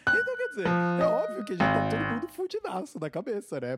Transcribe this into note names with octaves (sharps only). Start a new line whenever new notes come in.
F#6
F3
D#5
G#1